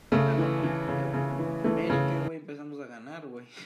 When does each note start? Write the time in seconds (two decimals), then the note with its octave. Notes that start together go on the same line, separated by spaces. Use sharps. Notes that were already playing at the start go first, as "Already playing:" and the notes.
0.12 C#3 A3
0.38 E3
0.63 E3
0.88 C#3
1.14 C#3
1.39 E3
1.64 E3 A3
1.90 C#3